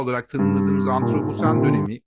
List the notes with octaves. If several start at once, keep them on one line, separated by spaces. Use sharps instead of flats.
G2
A#2
G#2
G#2
A#2
C3
D3